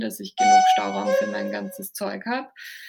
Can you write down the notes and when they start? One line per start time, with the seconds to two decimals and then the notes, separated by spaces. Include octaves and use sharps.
0.39 F#5
1.05 C5
1.12 C#5